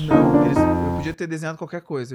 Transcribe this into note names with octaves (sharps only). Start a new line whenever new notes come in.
D3 F3 A#3 C#4 D#4
D4
F2 D#4